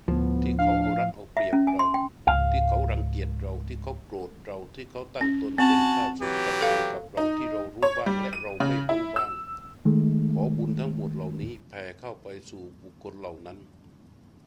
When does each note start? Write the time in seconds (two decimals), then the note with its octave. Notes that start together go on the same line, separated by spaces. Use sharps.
0.08 D2 A2 F3 B3
0.59 D4 F5
1.37 E5
1.53 C#4
1.67 G#5
1.79 C6
1.94 G5
2.27 C#2 G#2 F5
5.21 C#4
5.58 C4 F#4 G#5 A5
6.21 E3 F#3 G4
6.61 A4 F5
7.17 D#4
7.83 C#5
8.06 G3
8.33 D#7
8.60 C#3
8.89 E4
9.16 E6
9.85 D#3 G#3 A3